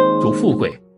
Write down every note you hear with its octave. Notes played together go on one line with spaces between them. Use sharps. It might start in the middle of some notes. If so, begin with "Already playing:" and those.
Already playing: D#2 D#3 G#3 C4 C5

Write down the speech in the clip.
主富贵。